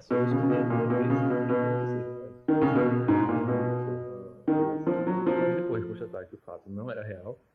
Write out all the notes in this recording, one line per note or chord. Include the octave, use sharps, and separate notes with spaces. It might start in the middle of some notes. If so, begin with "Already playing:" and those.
B2
C#3
C#3
B2
A#2
B2
C#3
B2
B2
D#3
C#3
B2
G#2
A#2
B2
D#3
F3
F#3
F3